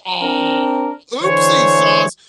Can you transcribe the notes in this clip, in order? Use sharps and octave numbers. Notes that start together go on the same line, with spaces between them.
C4 D4 A#4
D3 E3 C5 C#5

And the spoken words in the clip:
Oh, oopsie sauce.